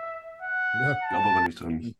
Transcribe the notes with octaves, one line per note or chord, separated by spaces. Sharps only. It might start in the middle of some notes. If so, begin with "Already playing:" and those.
Already playing: E5
F#5
A5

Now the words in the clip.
Ja. Ich glaube aber nicht dran.